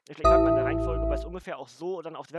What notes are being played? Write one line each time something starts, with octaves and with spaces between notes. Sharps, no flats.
A1 E5 D#6